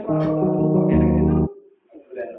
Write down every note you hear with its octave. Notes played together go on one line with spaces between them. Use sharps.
D#3
D#3
F#3
D#3
F#3
D#2
D#3
D#3